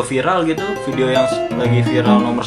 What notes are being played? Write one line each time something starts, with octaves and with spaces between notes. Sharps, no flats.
G4
C5
D#3
E5
F4
D#2
A#2
D#4
G#3
D#4